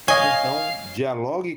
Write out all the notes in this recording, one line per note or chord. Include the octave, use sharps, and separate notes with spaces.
C#5 D#5 F5 G#5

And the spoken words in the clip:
Então, dialogue